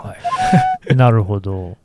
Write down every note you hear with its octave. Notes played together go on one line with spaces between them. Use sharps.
F5
C6
F#5